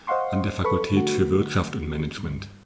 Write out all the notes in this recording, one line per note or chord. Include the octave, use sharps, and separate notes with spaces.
C5 D#5 F5 F#5 C6 C#6
A4 B4 B5 C#6
D3 A3 F#4
G2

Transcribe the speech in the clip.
an der Fakultät für Wirtschaft und Management.